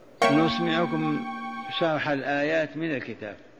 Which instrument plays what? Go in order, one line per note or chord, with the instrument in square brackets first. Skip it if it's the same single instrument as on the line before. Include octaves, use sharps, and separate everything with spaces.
[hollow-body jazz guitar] A#3 F5 [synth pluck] A#4 C#5 E5 [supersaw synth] G5 C#6